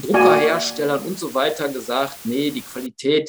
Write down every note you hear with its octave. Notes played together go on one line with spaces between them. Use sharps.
A#3 F#4 D5 G#5